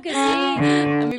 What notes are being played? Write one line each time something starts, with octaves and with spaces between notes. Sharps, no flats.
C#4
D3